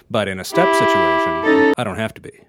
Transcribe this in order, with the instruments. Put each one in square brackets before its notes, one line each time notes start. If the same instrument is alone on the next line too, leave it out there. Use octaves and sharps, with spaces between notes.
[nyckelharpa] E4 G4
[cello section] C#4 D#4 A4